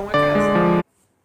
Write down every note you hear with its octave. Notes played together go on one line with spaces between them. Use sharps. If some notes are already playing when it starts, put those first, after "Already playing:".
D3 D5
G#3
F3